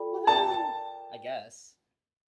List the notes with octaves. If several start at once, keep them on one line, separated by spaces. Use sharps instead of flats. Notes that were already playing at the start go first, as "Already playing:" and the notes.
Already playing: F4 A4 D5 G5 B5
A#4 D5 G5 A5